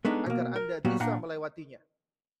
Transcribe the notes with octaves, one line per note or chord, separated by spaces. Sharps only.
G#3 A3 B3 D4 D#4
B2 A#3
A#4
A#2 F#3 G3 B3 F#4
A#2 D4 F#5 A#5